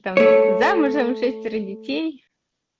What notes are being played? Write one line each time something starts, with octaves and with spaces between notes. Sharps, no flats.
A3 C#5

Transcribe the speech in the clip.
там, замужем, шестеро детей,